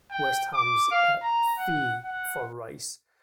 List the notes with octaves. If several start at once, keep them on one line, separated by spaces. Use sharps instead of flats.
G5
D6
F5
A#5
F#5
F#5